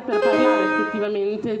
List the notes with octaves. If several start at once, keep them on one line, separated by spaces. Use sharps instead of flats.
G#4
C5
D#4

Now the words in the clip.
per parlare effettivamente